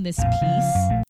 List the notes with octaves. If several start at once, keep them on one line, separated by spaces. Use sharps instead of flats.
A#1 F2 A2 F5
C#3 F3
F#2
A#1 A3